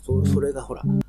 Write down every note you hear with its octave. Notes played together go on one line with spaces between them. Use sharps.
F#2 C#3 G3
C#3 G3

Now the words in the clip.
そそれがほら、